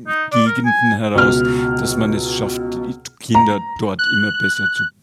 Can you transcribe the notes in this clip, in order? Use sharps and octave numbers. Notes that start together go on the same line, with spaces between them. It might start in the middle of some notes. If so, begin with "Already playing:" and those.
D#4
D5
A#4
G#5
C#2 B2 F6
A#5
F#6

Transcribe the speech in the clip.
Gegenden heraus, dass man es schafft, Kinder dort immer besser zu